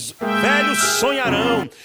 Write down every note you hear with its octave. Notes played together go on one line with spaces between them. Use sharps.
G#3 A#3 E5 G5
G#4 F6
F2 C#3 F#3 F4